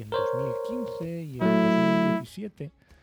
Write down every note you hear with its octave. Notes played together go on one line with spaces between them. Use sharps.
A#4 C5 C#5
F#3 A3 E4